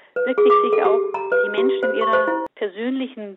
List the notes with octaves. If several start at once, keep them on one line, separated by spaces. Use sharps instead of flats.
B4
G#4
D6
A4
G4
A#5
B4
G4
C5
C#6
C5
E4